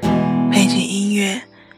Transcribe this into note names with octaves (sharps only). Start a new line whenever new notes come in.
B2 D3 E3 G3 G#3